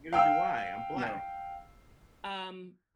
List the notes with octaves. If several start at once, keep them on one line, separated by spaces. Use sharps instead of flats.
F5 G5 E6